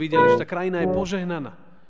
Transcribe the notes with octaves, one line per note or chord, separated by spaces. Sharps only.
A#2 F3 G#3 B4
G2 D3 F#3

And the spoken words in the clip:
videli, že tá krajina je požehnaná.